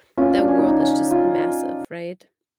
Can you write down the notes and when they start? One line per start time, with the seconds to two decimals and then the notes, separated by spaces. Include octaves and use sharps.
0.17 C#4 F4
0.38 D4
0.48 C#4
0.59 D#4
0.79 C#4
1.11 F4